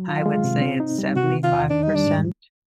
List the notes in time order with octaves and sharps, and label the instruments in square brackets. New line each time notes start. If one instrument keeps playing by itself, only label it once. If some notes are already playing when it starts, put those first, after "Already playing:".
Already playing: [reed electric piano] F#3
[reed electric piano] D#3 [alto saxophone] F4
[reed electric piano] G#3
C3
C4
D#4
G3
[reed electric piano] C3 [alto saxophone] F#4
[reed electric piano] D#3
[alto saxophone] F4
[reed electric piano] E2
[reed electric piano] D#3 [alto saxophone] D4
[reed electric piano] G3 [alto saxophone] D#4
[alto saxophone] D4
[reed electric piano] G#2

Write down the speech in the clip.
I would say it's 75%